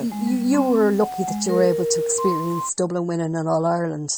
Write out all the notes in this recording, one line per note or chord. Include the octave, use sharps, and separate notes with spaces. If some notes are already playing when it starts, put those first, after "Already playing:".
G#3
G3
C4
F#5
G#3
A#4
C6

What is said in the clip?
you you were lucky that you were able to experience Dublin winning in All Ireland,